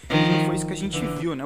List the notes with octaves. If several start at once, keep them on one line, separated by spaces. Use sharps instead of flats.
D#3 F3
D3 E3